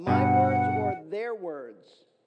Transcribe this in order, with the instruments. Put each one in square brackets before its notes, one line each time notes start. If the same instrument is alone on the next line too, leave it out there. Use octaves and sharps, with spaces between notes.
[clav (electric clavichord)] G2 B2 [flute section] F#5